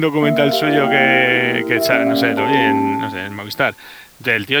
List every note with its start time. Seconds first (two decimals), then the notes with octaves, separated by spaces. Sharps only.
0.22 A#3 E5
0.38 A#3 F5
0.53 G4 F5
0.63 D5
0.69 E4
0.74 F5
0.84 A#3 G5
0.99 A#3 F5
1.15 G4
1.30 E4
1.45 A#3
1.61 A#3
1.76 G4 E5
1.91 C#4 D5
2.07 A#3 F5
2.23 A#3
2.37 G4 A5
2.49 A5
2.53 C#4
2.59 A5